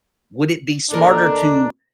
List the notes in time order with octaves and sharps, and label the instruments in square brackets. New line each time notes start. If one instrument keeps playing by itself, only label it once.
[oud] D#2 A4 A#4 [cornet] D4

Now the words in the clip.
would it be smarter to